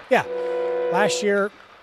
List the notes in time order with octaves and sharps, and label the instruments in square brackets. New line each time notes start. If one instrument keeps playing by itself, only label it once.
[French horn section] F#2 F4 B4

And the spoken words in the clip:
Yeah. Last year,